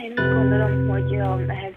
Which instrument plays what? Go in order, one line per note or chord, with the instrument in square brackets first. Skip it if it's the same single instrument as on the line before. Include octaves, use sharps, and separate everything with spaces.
[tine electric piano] F2 C3 B4 F#6 A6